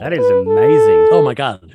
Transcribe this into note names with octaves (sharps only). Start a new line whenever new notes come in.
B4
A4